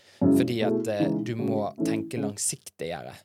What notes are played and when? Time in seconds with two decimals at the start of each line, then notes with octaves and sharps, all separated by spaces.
0.21 F#2 C#3 G#3 C#4 E4
0.61 B2 A3 E4 G#4
1.00 C#3 E3 G#3 D#4
1.38 C#3 G#3 C#4 F#4
1.78 E3 A3 C#4 E4
2.17 C#3 G#3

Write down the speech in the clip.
Fordi at eh, du må tenke langsiktigere.